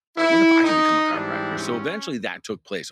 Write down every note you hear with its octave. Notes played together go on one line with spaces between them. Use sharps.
E4
D#4
G#2 E3 G3 C4 D4
C#4